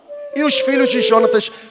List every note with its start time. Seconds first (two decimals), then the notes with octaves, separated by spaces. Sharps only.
0.09 D5
0.31 C#5
0.51 C5
0.72 B4
0.93 A4
1.13 B4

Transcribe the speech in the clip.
e os filhos de Jonatas.